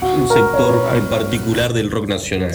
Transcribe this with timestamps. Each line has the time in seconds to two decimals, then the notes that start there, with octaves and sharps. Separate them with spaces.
0.02 F#4
0.30 A#4
0.54 C#5
0.60 B4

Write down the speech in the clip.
un sector Ay. en particular del rock nacional.